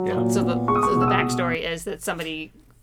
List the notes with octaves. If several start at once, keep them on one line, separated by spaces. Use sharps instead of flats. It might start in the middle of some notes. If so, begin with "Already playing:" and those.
Already playing: F#3
A#2
B3
G#3 C#6
D#6
C#6
B2
E6
D#6
B2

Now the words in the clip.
Yeah. So the so the backstory is that somebody